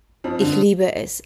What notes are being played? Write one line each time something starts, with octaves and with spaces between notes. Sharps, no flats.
F2 F3
D3